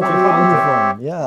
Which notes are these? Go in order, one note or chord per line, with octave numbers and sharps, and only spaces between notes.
C4 G4 C#5 E5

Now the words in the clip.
mooie fouten. hiervan? Ja, Ja.